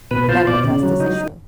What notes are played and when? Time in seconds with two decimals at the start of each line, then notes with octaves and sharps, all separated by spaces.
0.11 B2 B4
0.29 F4 C5
0.47 B2 D5
0.64 C#3
0.83 F#3
1.00 D#4